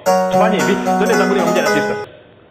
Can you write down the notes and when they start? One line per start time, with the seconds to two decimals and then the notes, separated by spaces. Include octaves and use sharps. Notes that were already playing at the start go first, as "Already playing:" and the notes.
0.06 F#3 A#4 C#5
0.33 F#3
0.59 B2 F#4 A#4
0.86 F#3
1.06 C#5
1.12 B2 G#4 B4
1.39 G#3
1.47 D#5
1.56 C#5
1.66 G#3 G#4 B4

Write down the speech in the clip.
tufanye hivi. Tuende zaburi ya mia moja na tisa.